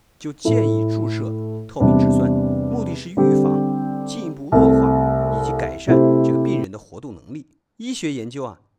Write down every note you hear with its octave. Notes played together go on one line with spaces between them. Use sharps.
A2 A3 E4 A4
E2 C3 G3 D4
D3 G3 C4 G4
C2 C3 A3 C4 A4
C3 A3 E4 G4 C5